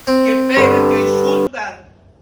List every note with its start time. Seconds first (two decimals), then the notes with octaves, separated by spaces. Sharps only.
0.07 C4
0.57 G2 D3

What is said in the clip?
que pegan, que insultan